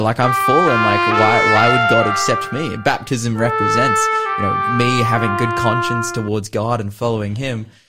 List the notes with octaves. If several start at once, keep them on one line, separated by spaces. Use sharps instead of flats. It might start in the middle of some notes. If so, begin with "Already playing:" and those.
G4
F4
A4
F5
G4
A4
G4
F4